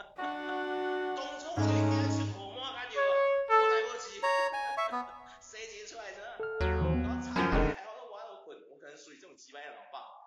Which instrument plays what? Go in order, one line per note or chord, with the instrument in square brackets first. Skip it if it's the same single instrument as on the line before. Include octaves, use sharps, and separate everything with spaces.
[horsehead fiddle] D4 F#5 [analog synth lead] F#4
[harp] G#2 [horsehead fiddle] G#3 A3 [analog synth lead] C#4 [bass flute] D#4
[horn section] C#5
A4
[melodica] C#5 A#5
G#5
E5 C#6
B3
[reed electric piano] A4 F6
[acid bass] D#2 [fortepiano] F#3
[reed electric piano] D#3 E3 C5
B3
[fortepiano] F#2 F3 [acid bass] F#3
[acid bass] F1 [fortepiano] C#2 D3 D#3